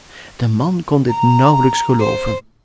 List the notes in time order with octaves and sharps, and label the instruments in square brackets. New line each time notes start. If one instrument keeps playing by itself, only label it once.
[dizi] A#5
[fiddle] C5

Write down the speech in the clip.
De man kon dit nauwelijks geloven